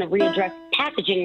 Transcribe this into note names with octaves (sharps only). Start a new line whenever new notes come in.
E4